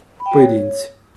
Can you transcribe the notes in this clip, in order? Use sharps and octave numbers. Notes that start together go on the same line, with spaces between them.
B5
G5
F#4
C#5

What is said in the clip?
pojedinci.